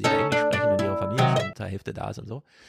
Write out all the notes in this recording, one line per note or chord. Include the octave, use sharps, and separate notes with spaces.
C#4 D#4 A4
D4
D4
E4
C3 D#3 F#3
D#5 E5